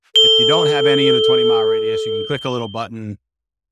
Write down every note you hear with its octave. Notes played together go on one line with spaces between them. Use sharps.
A4 G7